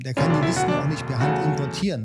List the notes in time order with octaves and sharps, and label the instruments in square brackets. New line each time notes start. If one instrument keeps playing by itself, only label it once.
[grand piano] E1 D2 C#3 F#3 C#4
D4
E4
F#4
D4
E2 C#3 F#3 A3 F#4